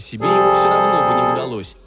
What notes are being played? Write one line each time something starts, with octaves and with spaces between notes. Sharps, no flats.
C3 F3 G3 G#4 A4